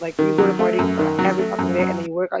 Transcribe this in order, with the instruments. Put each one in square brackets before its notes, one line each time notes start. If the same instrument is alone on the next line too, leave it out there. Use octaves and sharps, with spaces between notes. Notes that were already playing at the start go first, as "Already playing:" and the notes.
[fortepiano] D#3
F#3
A3
F#2
D#3
F#3
A3
F#2
F#3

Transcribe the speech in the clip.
Like you go to party for like, every fucking day and then you work out